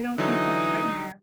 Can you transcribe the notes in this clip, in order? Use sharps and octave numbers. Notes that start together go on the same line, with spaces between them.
D3 E3 F#3 D#4 D#6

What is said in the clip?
don't think my partner